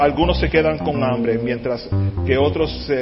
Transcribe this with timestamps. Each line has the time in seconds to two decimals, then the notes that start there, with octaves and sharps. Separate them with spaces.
0.01 D2
0.22 C2
0.54 D#2
0.80 F2
0.94 A#2
1.92 G2
2.17 F2
2.40 F#2
2.60 B1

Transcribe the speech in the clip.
algunos se quedan con hambre, mientras que otros se